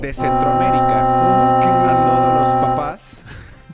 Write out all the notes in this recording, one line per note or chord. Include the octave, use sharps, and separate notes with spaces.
B2 C4